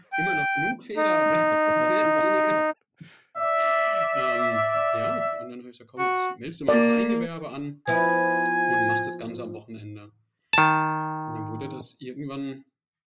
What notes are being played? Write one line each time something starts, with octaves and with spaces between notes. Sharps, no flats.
G5
D#4
D5 E5
F#4
A#3 D5
F3 B3 E4 G#5
D#3 A5